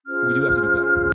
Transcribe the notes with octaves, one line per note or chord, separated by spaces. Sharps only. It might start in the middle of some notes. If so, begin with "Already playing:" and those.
C#4 F4 G#4 C5 F6